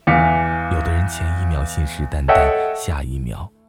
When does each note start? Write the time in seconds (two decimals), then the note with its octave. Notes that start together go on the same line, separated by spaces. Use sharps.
0.07 E2 E3 F5 D6 B6 C#7
2.28 A4 C#5 D#5 E5 F#5 G5